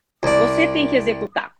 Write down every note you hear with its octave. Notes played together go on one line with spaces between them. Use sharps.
C2 D5